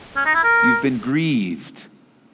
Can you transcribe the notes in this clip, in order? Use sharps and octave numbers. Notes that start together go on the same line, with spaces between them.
C#4
D#4
E4
A#4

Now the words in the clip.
you've been grieved